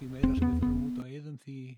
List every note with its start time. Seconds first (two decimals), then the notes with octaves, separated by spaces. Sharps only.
0.23 E1 C4
0.37 E2 B3
0.52 E2
0.62 E1 B3